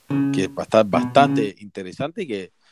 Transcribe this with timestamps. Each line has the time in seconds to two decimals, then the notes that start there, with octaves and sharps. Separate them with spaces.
0.10 C#3
0.93 B2
1.16 B2
1.26 C#3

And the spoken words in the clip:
que va a estar bastante interesante y que